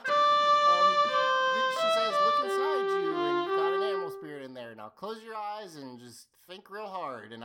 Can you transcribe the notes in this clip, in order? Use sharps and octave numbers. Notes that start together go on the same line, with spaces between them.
D5
C5
E5
D5
G4
F4
G4